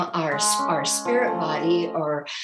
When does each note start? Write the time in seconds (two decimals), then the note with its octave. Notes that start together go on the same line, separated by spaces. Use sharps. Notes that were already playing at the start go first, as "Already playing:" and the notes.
0.07 F5
0.31 G#3
0.59 C#4
1.05 F3
1.27 A3
1.55 D#5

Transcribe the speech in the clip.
our our spirit body or